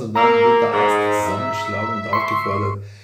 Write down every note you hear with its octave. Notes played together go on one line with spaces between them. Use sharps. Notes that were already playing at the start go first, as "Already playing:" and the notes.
A#3 A#5 E6
G#2
E5
C6 C#6